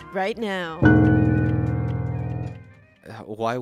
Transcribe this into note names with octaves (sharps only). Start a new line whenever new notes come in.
E1 G#2 A3 F#6